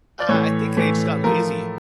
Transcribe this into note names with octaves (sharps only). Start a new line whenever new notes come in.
D5
A2 E3 A3 C#5
A2 E3 A3
A2 F3 A3 A#4